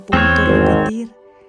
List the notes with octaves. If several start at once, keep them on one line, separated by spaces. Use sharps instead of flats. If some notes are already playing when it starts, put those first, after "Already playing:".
E2 C4 C#5
G#1